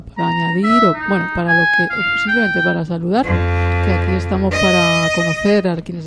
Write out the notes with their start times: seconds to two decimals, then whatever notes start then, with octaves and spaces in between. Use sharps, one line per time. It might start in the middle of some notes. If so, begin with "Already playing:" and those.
0.18 A#5
0.64 E5
0.94 D#4
1.47 G#5
1.90 F5
2.27 G5
3.24 F2
4.52 D#5